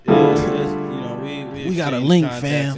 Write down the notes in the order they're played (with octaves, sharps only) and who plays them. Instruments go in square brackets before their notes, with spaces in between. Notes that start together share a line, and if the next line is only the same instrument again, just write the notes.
[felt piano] D3 G3 A3 E4 F4 G#4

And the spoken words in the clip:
Yeah, you know we we, We got a link, fam.